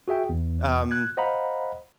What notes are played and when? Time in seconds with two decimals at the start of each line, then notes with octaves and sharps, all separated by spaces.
0.08 F#4 G#4 E5 G5
0.29 E2
0.91 F#6 G#6
1.17 C5 D#5 F5 F#5 A#5 B5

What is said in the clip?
ähm,